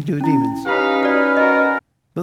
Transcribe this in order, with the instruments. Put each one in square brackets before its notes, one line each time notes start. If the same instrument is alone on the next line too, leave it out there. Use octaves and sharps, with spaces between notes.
[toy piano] C#4 E4
[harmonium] C#4 B4 [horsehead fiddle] D#4 B5 [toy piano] G4 [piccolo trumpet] F5
[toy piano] F#4 D5 [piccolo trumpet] F6
[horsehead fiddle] F#4 A#4 [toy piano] D#5